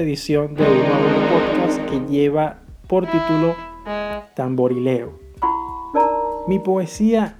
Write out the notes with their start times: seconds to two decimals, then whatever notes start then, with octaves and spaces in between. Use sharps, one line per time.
0.58 D#3 F3 G#3 C4 D4 D#4
3.05 E4
3.87 G#3
4.70 G4
5.42 E4 F#5 B5 C#6
5.94 D4 D#4 A#4 D5 A5 A#5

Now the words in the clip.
edición de Uno a Uno Podcast que lleva por título Tamborileo. Mi poesía